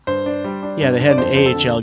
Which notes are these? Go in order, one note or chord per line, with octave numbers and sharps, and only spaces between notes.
G2 C5
D4
G3
D4
G2
G2
D5
F2 C5
F2 C5
A4
D3